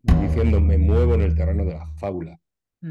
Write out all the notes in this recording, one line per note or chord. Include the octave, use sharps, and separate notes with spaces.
D#2 E3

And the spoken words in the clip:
diciendo, me muevo en el terreno de la fábula.